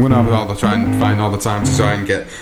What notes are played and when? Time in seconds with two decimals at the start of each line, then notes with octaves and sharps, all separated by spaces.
0.10 G#2 A#3
0.64 G#3
0.75 A#3
0.86 G#2 C4
1.62 F#2 C#3 C4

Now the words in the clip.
going to have all the try and find all the time to try and get